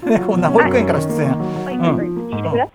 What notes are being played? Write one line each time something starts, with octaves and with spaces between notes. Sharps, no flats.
F4
F#3
B2
C#4
F#2
C#4
D#3
A#3
D#3
F#3
F#3
B3
F3
F3
A#3
G#2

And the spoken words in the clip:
ねこんな保育園から出演、はい、うん。はい、い。